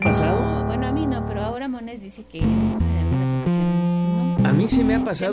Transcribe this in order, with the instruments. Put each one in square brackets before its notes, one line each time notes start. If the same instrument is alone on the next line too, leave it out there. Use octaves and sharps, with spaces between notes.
[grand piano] D1 D7
[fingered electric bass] F#1 A3
E2
C3
F3
B2 G3
E1 C4